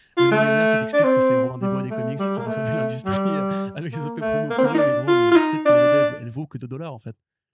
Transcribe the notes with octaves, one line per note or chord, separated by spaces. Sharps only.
F4
A3
D4
C4
G3
A3
G3
A#3
A3
G3
A#3
A3
A#3
C4
A#3
D#4
D4
F4
F4
D#4
D4